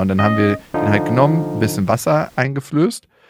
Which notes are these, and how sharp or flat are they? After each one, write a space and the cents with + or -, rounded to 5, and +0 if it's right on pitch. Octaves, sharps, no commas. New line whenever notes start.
C#4 +0 D#5 +0
D3 +0 F3 +0 D#4 +0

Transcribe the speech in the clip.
Und dann haben wir den halt genommen, ein bisschen Wasser eingeflößt.